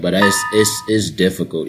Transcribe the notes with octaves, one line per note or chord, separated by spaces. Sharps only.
A#5 B5 D#6 A6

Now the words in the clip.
But it's it's it's difficult.